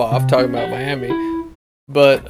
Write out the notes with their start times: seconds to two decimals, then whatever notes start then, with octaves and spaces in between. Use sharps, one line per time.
0.12 C3
0.38 C#4
0.57 G4 F#5
1.10 E4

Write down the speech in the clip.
off, talking about Miami, but